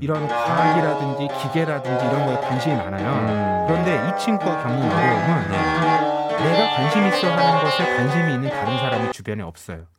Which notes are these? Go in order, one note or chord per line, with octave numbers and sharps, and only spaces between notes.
A2
A#2
E3
D#2 D#3
C#3
C3
B2
C#3
D3
C#3
C3
B2
A#2
G#2
D#2 D#3
G2 G3
G#2 G#3
F3
F#3
G2 G3
D#2 D#3
D3
D#2 D#3
E3
F2 F3
E2 E3
D#2 D#3
E3
D#2 D#3
D3
A3
G#2 G#3
D3 D4
A3
A#3
B3
C4
C#3 C#4
C#3 C#4
C3 C4
C3 C4
B2 B3
B2 B3
D4
C#3 C#4
C3 C4
B2 B3